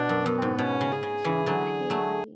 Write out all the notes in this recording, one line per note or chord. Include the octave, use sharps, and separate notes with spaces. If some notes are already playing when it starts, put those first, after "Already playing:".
Already playing: B2 D4
F#2
F#2 B3
G#2
B2 C#4
C#3
G#4
C#3
C#3 E3
D3 F#3
F#3 A3